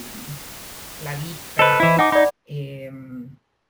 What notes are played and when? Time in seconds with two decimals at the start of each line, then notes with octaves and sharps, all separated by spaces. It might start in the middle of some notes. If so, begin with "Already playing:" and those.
1.59 A4 B4 C5 D#5
1.80 E3 E4
1.99 D#4 F#5 G#5 D6
2.12 D#4 D5 B5